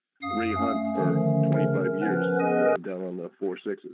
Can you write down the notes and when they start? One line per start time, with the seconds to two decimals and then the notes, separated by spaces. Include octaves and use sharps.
0.22 F#2 F5 D#6
0.56 A3 C#4
0.96 D3 D#3 F3 A3 C#4
1.55 C#3 A#4
2.02 F3 B3 C#4 A#4 B4
2.40 G#4 A#4 B4 D#5 G#5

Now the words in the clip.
Ray Hunt for 25 years. You know, down on the four sixes.